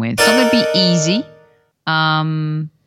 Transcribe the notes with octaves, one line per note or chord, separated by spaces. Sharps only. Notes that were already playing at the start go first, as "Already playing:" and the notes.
D#4 A4 A#4 D5 F#5 D6